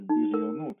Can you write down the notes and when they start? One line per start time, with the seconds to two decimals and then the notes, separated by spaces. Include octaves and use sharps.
0.09 D#4
0.34 A#4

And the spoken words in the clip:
בריונות,